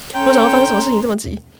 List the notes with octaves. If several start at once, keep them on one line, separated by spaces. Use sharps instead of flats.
C#4 A4 G5 A#5 C6 G6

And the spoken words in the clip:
我想要发生什么事情这么急，